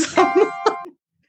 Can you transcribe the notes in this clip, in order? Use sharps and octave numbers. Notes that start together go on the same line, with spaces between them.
F5 G5 C6 D6 C7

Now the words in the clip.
someone